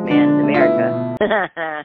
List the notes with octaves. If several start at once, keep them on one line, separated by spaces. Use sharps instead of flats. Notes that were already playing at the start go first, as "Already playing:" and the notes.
Already playing: F3 G#3
D3 D4
D3
A3
F4
B3 E4
B2
B2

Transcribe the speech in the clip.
man in America.